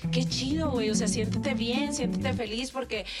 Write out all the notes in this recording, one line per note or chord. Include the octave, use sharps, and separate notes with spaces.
E3
B1
F1
C4
A3
F#3
A1
A3
D4
F#3
G2